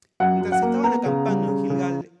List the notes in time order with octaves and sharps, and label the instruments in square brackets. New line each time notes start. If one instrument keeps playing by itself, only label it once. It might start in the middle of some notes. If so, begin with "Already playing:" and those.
[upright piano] F#2 F#5
F#2
F#5
A#3
B3 A#5
C#3
G3
C#3
C#3